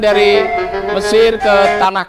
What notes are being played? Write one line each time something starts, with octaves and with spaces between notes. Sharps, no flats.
G3 F#5
F5
A3 E5
F5
F#3
G3
G#3
G#3
G5
G#3 F#5
F5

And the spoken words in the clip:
dari Mesir ke tanah